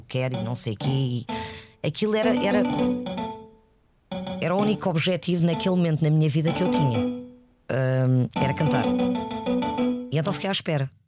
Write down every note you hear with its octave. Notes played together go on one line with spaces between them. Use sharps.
F#3
D2 D3
A3
B3
D4
B3
D4
D2 D3
F#3 B3
F#3
A3
F#3
F#3
D2 D3
A3
D2 D3 E4
D4
B3
A3 D4
B3 E4
F#2 D3 A3 D4
D4
B3
A3 D4
F#3 B3
F#3 B3
A3
A3
F#3 B3
A3 D4
B3 E4
D3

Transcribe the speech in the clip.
quero e não sei o quê. E aquilo era, era, era o único objetivo naquele momento na minha vida que eu tinha. Hum, era cantar. E então fiquei à espera.